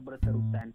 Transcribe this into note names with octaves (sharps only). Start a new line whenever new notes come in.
A2